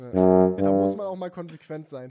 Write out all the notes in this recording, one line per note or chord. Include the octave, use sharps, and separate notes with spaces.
F#2
G2